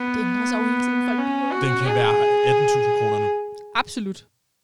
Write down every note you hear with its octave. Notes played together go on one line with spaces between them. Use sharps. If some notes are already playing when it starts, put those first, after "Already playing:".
Already playing: B3
C#4
F#4
G#4